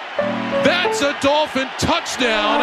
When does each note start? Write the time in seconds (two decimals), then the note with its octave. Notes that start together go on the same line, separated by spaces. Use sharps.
0.18 A#2 G3 A#3 C#4 E4 D5
0.51 C#5
0.85 A4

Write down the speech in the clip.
That's a Dolphin touchdown.